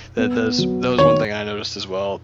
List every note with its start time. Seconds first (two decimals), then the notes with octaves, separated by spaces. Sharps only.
0.18 B3
0.58 F#3
0.98 D#3 C#5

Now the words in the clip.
that that's that was one thing I noticed as well.